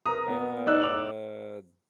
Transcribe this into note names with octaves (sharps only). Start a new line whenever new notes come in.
A#4 B4 A#5 D#6
B3
D#4 D5 E6 F#6
D6 E6 F7 F#7